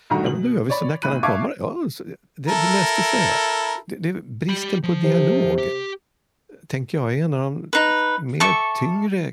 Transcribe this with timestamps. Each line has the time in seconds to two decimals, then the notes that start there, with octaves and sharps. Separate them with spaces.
0.10 D2 G2 D#3 F#4 A#5
0.26 B2 F#7
0.70 C#5 D5 B5
1.02 G#1 A#2 B5 F#6 D#7
1.23 E5 F5 A5 C#6 D6 G#6
2.49 E4 A4 A#4
4.49 G4 B5
4.83 F3
5.04 C3
5.58 G4
7.73 D#4 B4
8.40 A4 E5 C#6 D6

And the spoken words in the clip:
Ja, men då gör vi så. När kan han komma? Ja, det, det löste sig. Ja. Det, det, bristen på dialog tänker jag är en av de mer tyngre